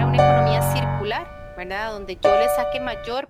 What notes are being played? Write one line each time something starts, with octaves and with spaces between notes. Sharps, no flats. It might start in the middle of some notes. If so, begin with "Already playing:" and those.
Already playing: F#1 F#2 C#3
D5 F#5
D5 F#5